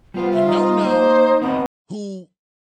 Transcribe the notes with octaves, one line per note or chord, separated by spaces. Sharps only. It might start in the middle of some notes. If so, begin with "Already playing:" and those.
G3 B3 F4 C5
E5
D#4
A#3 C5
B3 C4 F#4 C#5 D#5